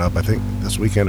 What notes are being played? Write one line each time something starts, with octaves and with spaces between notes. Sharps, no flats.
G1 A#2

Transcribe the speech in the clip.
up. I think this weekend